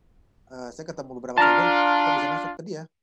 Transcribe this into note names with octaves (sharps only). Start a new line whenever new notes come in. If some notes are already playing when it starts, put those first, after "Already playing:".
D4 F4 A5 A#5 F6